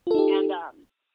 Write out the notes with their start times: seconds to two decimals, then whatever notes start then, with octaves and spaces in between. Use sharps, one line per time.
0.07 F4
0.11 A4
0.15 D#4
0.18 G4